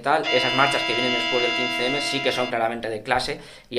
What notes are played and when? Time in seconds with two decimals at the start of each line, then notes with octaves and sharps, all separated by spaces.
0.23 E4 F5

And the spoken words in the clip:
tal, esas marchas que vienen después del 15M sí que son claramente de clase y